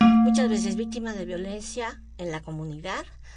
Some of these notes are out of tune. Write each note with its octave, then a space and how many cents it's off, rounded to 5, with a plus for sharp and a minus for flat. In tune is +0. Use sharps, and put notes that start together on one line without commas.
A3 +35